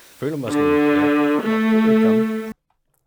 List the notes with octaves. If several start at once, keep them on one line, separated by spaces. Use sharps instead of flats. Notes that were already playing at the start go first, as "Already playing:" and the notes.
D3
A3